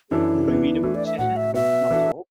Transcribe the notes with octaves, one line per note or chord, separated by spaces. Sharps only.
F#2 E3 D4 E4 A4
E2 E3 B3 D4
E3 A3 D4 F#4 A4
D5
E5
A2 A3 F#4 F#5
E5
B2 B3 F#4 E5
E3 D4 F#4 A4